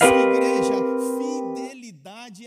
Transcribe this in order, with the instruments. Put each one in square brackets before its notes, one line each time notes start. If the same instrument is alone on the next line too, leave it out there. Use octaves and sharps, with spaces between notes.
[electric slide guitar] C4 G4 A#4 B4 D#5 F5